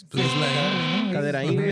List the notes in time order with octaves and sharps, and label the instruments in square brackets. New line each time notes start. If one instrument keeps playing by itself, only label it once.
[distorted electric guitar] B3 C5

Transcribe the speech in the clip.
Pues es la, la cadera. ingle, ¿no? Cadera Es- ingle.